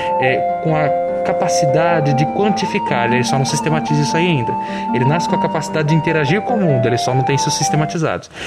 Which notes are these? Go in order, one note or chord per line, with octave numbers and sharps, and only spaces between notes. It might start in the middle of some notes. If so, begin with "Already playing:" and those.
Already playing: F3 C4 A5
G2
G5
G2 F5
F3
C4
F3
G2
F3
C4
G2
A2 G5
A#3
E4
A2
A5
E4 A#5
G3 A5
A#3 A5
A#3 G5
A2 A#5
A5
A#3
G5
A#3 A5
G3
E4 A5
G3
G3
A#3
A#5
G2 A5
G3 A#5
E3 A#5
G2
G2 A#5
G2 A5
E3 G5
G3 C5
D5
G2 E5
G2 F5
G2 G5
G5
E3 A5
E3 A5
G5
G3
F5